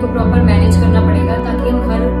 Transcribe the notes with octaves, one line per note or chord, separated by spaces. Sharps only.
F2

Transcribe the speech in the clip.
को प्रॉपर मैनेज करना पड़ेगा, ताकि हम हर